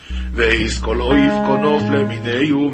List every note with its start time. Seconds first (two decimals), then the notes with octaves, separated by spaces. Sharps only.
0.10 B1
1.11 G#3
1.81 A2